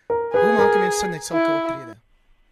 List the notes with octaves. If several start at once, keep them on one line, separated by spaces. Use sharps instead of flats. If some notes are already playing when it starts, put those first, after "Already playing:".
A#4
G#4 B4
A#4
E4